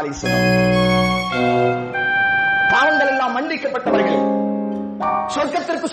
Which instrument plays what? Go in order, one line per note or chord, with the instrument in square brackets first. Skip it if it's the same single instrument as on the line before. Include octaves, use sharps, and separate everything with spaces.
[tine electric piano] B1 G#6 [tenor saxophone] F#3 [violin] C6 D#7
[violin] C#6
[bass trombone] B2 [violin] C5 [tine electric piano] F5
[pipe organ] G5
[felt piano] G#3 C#4 D#4 G4 C5 C#5
D#5 F#5 G5 A#5 C#6 D6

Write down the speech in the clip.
அலி சொல்லம் பாவங்கள் எல்லாம் மன்னிக்கப்பட்டவர்கள் சொர்க்கத்திற்கு